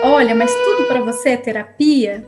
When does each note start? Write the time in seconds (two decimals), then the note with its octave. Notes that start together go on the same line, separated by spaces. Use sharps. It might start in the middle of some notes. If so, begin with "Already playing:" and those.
Already playing: A#4
0.40 B4